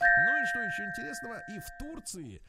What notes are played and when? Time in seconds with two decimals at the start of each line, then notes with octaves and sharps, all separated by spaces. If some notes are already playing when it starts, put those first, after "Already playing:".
0.01 F5 G6 A6 A#6